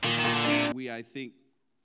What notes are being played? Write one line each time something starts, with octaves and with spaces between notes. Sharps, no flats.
A#2 D#3
D#3
A#2
D3
D4
C3